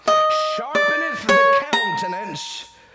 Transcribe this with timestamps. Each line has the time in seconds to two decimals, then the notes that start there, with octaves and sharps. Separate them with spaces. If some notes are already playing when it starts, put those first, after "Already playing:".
0.08 D#5
0.75 D5
1.29 C#5
1.73 A#5